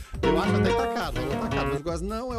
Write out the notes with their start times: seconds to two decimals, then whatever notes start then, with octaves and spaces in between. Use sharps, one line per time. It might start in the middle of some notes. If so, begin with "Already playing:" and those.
0.23 F#3 E4 A#4
0.44 G#2 F#3 G#3
0.66 A#3 A#4
1.16 D#3
1.31 D2 A#3
1.51 C#3